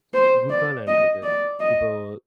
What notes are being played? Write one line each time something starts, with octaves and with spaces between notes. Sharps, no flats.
C5
D5
D#5
D5
D#5